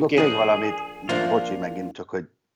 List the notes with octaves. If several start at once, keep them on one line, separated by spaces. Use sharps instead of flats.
F3 A#3 D4 G#4
F3 A#3 D4 F4